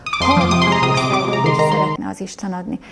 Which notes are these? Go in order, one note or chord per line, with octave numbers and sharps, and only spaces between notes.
D#6
D6
F2 C6
D#6
F3 D6
C3 D#6
C6
G#3
A#5
C3 D#6
C3 D6
C3 D6
G#3
A#5
D#3 C6
D#3 A#5
C6